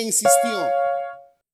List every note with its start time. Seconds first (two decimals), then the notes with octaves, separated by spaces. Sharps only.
0.25 C#5 F5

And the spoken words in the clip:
insistió.